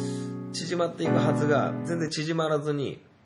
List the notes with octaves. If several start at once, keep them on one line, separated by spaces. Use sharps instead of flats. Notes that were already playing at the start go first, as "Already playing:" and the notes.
Already playing: B2 F#3 C#4 G#4
B2 G#3 B3 D4 G#4